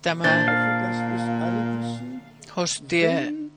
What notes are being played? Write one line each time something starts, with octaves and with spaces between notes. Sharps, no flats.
A#2 D4 C5 A6
F5